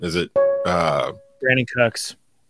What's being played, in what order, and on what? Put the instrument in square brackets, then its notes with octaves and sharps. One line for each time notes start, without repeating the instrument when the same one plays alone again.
[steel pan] C#5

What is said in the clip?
Is it uh Brandin Cooks?